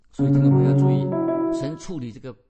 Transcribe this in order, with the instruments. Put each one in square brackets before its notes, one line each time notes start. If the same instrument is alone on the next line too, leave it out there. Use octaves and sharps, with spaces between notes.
[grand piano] C#3
C#3
F#3
C#3
F#3
F#3
E4
E4